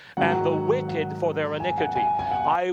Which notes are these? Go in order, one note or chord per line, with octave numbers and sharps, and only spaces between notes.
G#2 D#3 F#3 F#5
F#5
G#5
F#5
G#5
G#5
F#5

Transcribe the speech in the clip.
and the wicked for their iniquity. I